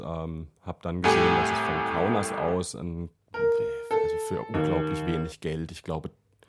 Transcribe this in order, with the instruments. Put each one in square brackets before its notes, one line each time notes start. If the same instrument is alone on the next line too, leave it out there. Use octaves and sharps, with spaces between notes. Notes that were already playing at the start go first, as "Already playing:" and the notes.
[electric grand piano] C2 A2 A3 G4 G#5
[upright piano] A#4
A4
D#2